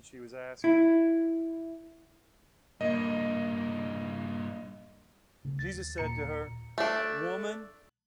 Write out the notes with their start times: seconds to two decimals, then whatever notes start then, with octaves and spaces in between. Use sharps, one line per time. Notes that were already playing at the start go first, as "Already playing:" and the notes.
0.64 E4
2.81 G2 A#2 A#3 D#5
5.45 C#3 A3
5.59 D#2 A6
5.98 A#2 A#5 C#7
6.78 A3 D4